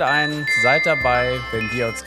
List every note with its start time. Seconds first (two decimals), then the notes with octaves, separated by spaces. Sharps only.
0.07 A6
0.47 C7
1.15 E6
1.61 D#7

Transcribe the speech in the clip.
ein, seid dabei, wenn wir uns